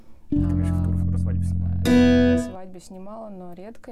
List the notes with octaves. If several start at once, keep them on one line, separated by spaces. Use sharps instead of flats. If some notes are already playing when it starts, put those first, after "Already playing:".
F1 D4
B3 E4